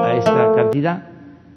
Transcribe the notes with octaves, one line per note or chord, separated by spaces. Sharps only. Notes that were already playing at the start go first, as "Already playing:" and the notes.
Already playing: F3 A#3
A3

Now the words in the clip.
a esta cantidad.